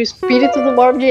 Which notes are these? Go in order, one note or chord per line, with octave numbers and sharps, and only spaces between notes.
F#4
B4
F5
D5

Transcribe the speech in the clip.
o espírito do Morbid